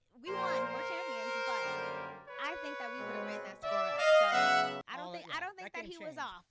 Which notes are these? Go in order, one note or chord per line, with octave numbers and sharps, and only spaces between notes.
A#2 F3 A#3 A#4 C5
A#4 C5
F#2 D3 G3 A#3
B4 C#5
B2 G#3 C4
D5 E5
D#5 F5
C#3 F#3 B3 E5 F#5